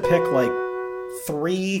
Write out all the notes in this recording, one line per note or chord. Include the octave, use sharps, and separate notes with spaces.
F#4 B4